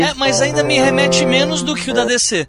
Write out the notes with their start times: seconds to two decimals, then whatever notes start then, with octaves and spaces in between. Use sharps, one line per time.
0.24 C3 G3
0.38 F3
0.52 D3
0.66 C3
0.80 F3
1.90 A#2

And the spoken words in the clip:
É, mas ainda me remete menos do que o da DC.